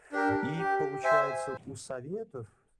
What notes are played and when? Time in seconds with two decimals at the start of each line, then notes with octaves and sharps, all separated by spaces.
0.12 D4 G4 A#4
0.58 G4
1.04 C5 E5 G#5